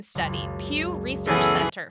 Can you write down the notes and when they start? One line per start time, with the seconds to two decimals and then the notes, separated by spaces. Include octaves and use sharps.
0.15 F#1 C#2
1.27 E3 B3 C#4 G#4 A4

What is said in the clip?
study, Pew Research Center